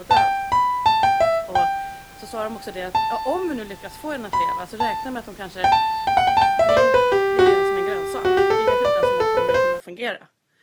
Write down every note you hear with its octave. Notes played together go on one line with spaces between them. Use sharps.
A5
G5
B5
A5
G5
E5
G5
A5
B5
A5
G5
A5
G5
F#5
G5
A5
G5
E5
D5
C5
B4
G4
F#4
G4
F#4
G4
A4
B4
D5
B4
A4
B4
B4
C5